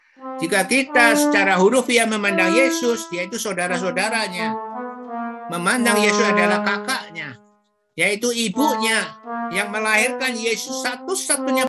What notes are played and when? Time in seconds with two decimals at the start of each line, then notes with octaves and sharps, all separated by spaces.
0.20 C4
0.90 D4
2.29 E4
3.69 B3
4.03 A3
4.38 A3
4.73 B3
5.08 A#3
5.78 G#3
8.56 A3
9.26 A#3
9.96 B3
10.65 C4
11.35 C4